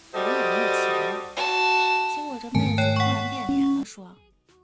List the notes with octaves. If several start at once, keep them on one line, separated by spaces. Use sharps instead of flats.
G3 F#4 A4 C5 D5 D#5
F#4 A5
G#2 D#3 A3 G#5 A5
C#5 G5
F#5 C#6
C#4